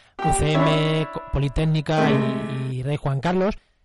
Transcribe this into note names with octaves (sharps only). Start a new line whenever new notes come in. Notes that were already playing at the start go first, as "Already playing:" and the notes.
G4 G5
D4 E4 C#5 E5
C3 G#3 A3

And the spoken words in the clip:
UCM, Politécnica y, Rey Juan Carlos,